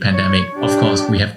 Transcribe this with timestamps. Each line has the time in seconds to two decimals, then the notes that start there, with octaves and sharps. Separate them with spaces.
0.14 C#5
0.55 D4 G4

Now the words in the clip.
pandemic of course we have